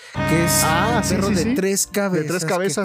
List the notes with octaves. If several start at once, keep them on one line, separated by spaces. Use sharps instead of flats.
C#2 G2 C#3 D#4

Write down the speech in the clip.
que es Ah, el sí, perro sí, de, sí. tres cabezas tres cabezas.